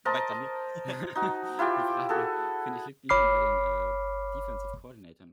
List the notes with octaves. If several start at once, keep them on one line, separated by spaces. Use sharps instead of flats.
A#4 C5 D#5 A5
D#4 F#4
E4 F4 G4 G5
F#4 G#4 A4
G1 C#5 B5 D6 F6 C7